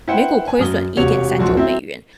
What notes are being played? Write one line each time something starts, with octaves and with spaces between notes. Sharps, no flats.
E4 B4 C5 F#5 G5
G#5
F#2 D#6 G7
E1 C3 F#4 C#5 F7
D1 A#1 F#4 C6
F#3 C4 E4